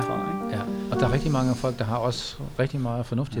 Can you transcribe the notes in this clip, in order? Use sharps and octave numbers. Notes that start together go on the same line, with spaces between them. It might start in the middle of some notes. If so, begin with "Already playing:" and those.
Already playing: D4 G4
G3
A#3
G3
A#3 F#4